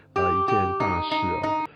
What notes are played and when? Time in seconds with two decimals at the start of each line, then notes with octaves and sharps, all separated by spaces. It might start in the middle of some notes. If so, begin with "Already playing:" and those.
0.16 G4
0.48 G4
0.80 D#4
1.11 D#4
1.43 D#4